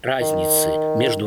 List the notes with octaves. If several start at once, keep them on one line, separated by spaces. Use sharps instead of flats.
D#3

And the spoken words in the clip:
разницы между